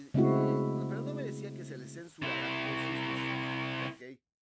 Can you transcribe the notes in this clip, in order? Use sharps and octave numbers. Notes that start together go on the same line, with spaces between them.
C#3 G#3 A3 C4 E4 F#4
C3 E4